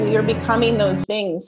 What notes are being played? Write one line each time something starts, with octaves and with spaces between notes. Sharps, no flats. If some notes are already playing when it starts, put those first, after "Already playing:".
Already playing: E2 C3 E3 D4 D#4
F2 D3 F#3 C#4
C#4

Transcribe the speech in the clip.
We are becoming those things.